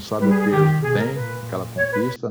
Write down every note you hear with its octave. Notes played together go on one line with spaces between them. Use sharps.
G3 B4
G#4
G#4
D#3 G4
B2 G#4
A#4
A#2 B4
C#5
B4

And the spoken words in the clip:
sabe o peso que tem aquela conquista,